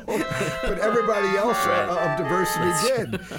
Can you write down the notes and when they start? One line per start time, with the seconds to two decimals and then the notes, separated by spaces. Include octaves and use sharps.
0.19 C5 E5 E6
0.80 G#4 C5
1.13 F5 A5 C#6 D#6
1.47 F#4 G4 C#5 D5 F5
1.96 E4 G4 A5
2.24 G#4 A4 D#5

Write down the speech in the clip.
but everybody else Right. uh, of diversity did.